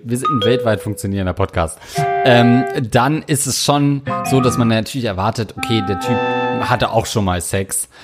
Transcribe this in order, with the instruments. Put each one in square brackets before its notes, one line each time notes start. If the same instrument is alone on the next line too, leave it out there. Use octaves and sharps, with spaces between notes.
[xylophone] D#6
B4
[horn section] G4 [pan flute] F5
[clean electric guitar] B2 G3 C6 [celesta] C5 F5 D#6
[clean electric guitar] E2 A2 A3 [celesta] F5 F#5 D#7
[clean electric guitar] E2 A2 [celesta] D6 D#6
[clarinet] C4
[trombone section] B2 B3 [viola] A5